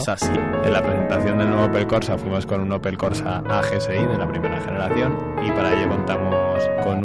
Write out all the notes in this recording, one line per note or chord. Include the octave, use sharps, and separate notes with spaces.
F#1 E2 D#3 F#3 A3 G#4
A4
C#5
A4
G#4
D#4
B1 A2 G#3 B3 D#4
D#4
E4
F#4
A4
D#2 C#3 F#3 A3
A1 G#2 D#3
B4
C#5
D#2 C#3 E3 G#3 B4
A4
E1 D#2 D#3 A4
G#4
E4
E4
A4
F#2 C#3 F#3 B3
C#5
C#5
D#5
A2 E3 F#5